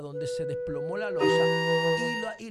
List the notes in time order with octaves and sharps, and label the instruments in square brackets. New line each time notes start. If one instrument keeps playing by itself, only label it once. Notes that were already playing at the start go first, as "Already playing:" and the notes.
[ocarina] B4
[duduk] E3 [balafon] D#4 G4 [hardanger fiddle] A#5